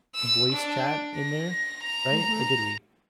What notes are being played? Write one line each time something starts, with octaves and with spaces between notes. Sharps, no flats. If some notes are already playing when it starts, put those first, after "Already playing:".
E6
D4
A#6
A#5